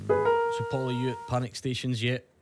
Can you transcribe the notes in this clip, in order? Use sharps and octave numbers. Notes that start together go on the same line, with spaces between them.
G#4 B4
A#4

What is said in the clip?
Hmm. So, Paul, are you at panic stations yet?